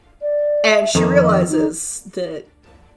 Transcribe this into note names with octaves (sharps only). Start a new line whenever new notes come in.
D5
E5
F2 D#3 A4
D#5
D#4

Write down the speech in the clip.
And she realizes that